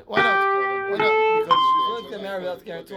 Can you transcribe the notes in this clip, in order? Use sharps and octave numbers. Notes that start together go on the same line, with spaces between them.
G4
A4
C6